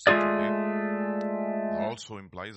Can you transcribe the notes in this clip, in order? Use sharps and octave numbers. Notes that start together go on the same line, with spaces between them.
G#3 A3 F4 G#4 D5